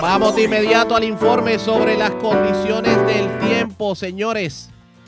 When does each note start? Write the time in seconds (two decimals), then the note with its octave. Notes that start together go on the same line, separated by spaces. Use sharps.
0.10 F#3 C4 G4
0.66 A3 E4 A4
1.21 A2 G3 D4 A4
1.75 F#3 B3 E4
2.31 G3 D4 F#4
2.86 B2 A3 D4 G4 B4
3.40 A2 G3 C4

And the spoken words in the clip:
Vamos de inmediato al informe sobre las condiciones del tiempo, señores.